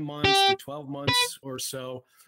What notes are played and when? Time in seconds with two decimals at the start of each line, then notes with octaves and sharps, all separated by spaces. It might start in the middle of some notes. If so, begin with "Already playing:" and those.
0.24 G4
1.08 B4